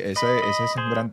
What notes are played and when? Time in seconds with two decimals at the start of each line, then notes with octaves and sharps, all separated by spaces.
0.16 D#5 B5
0.42 D#5
0.78 G#4 C5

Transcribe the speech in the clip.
ese, ese es un gran